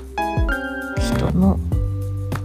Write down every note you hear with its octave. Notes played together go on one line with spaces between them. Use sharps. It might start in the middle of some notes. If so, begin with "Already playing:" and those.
G#3 E4 G#5
C4 C#4 F6 G6
A#2 G3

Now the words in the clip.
人の